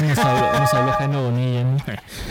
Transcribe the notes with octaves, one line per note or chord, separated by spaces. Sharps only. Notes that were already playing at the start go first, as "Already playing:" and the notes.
D#5 G#5 D6